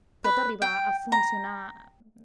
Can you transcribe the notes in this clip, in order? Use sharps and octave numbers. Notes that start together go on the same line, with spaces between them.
B4
G5
A#5